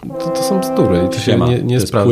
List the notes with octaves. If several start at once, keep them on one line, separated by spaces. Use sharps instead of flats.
E3 C4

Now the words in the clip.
to, to są bzdury i to ściema. się nie, nie to sprawdza.